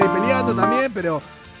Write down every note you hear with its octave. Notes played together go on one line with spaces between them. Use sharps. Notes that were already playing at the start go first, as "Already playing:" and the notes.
F3 D4 F4
G2
A#2
D#4 G4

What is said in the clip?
ahí peleando también, pero